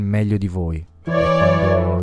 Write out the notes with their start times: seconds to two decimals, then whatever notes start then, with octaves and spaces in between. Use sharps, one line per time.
1.07 E3 C#5 D5